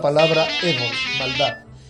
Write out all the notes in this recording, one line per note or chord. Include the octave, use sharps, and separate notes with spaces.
D#4
D#4
D4
E4
D#4
C#4
C4
B3
C#4
D4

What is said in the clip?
palabra evil, maldad.